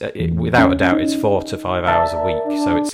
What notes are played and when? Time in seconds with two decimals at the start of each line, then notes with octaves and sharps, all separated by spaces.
0.20 E2
0.56 C#2 C#4
0.92 D#4
1.88 A#4 D5 E5 A5
2.45 D4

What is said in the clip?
uh, it, without a doubt it's 4 to 5 hours a week. So it's